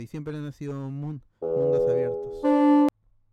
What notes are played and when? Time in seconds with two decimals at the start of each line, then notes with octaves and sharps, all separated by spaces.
1.42 E2
2.44 D4 C5